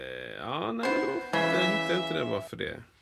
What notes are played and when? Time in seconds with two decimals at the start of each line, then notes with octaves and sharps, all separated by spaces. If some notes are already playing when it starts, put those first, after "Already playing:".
0.83 B3 C5
1.33 C#3 E3 E5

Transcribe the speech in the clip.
ja, nej men då hittar, hittar jag inte det bara för det.